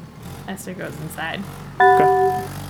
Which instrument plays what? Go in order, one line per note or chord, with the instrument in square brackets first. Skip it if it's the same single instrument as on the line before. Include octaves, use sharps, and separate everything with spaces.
[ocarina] G4 [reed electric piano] F#5 B5 A6